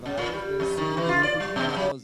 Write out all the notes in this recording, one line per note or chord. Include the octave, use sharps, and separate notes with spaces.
C#3
A#2
G3
F2
D#3
E3
F4
D5
G3
B2
F#3